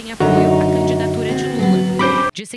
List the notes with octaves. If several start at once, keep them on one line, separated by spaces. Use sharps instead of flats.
F#2 D3 D#4 F#4 A#5
B3 C4
F#3 B3
C4 C#4 C5 B5 D6 G6